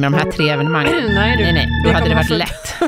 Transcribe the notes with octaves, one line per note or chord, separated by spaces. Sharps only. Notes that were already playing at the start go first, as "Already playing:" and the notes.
F#3 A4 C#5
A#4 F6
D#2 A#2 A5 A6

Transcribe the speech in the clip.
med de här tre evenemangen. Nej, du. nej, nej. Då hade det varit lätt.